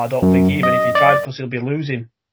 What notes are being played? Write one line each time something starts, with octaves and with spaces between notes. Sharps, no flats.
F#2
D#5
D5